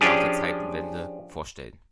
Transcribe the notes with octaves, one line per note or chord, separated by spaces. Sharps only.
F3 C#4 D4 G4 G#4